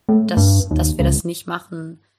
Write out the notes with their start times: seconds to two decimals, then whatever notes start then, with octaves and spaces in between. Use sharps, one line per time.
0.09 A2
0.37 G2
0.71 D#2
0.99 C#2